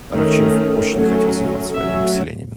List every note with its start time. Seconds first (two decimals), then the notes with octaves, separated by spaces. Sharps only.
0.12 D#3 A3 C#4
0.93 F#3 A3 C#4
1.73 F#3 A3 C#4 E5